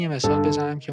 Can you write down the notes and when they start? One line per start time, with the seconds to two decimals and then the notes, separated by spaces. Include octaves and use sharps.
0.24 G2 A4
0.45 D3